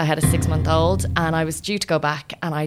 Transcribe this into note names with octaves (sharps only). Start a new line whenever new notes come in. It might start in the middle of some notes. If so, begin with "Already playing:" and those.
D1 F2 B2 D3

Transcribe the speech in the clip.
I had a six month old, and I was due to go back, and I